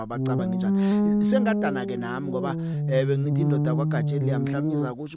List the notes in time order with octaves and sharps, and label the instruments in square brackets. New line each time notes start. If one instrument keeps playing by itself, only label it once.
[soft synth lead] C3
F#3
G3
G#3
G3
F#3
F#3
E3
D3
C#3
D3
C#3
D3
D#3
D3
C3
C#3
D3
D#3
D3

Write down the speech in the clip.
abacabanga njani. Sengadana ke nami ngoba eh bengithi indoda kwagatsheli yamhlamiza ukuthi